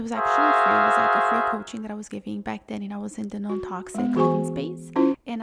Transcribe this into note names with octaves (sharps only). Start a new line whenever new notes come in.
F#4 G#4 A#4 C5 E5 F5
F#4
G#3 B3
E3 F#4 G#4 C5 G#5 C#6
C#4 E4 F4 C5